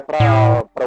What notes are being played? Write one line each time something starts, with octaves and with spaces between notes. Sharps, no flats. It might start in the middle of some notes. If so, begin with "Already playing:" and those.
A2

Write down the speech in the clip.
para